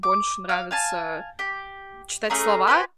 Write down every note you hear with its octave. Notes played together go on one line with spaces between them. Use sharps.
D6
F5
F5 G#5 A5
G4
A3 C#4 G#4 A#5
G4 B4 C5 G#5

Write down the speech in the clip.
больше нравится читать слова,